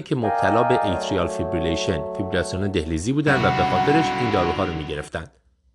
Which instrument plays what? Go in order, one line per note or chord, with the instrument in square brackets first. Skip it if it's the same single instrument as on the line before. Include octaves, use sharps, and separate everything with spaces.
[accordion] A#4 D5 D#5 F5 G5 G#5
F#3 A3
[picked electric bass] C2 F#2 [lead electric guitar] D3 [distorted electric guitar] E4 F#4 [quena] F#5